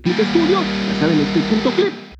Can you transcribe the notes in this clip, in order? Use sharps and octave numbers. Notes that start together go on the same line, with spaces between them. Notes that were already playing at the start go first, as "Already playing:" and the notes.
G3 A#3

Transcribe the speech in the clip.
Clip Studio, ya saben, este punto clip,